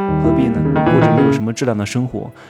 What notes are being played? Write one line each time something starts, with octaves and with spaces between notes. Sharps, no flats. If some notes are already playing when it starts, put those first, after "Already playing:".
Already playing: G3
D#2
E4
A#3
D#2
C#3
A#3
D#3
A#2 E3
D#3 E4
C#3 A#3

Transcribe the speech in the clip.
何必呢？过着没有什么质量的生活。